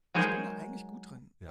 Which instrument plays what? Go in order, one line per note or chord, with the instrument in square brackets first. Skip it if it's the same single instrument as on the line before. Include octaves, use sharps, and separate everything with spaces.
[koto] F#3 G#3 D#4 G#4 A#4 C5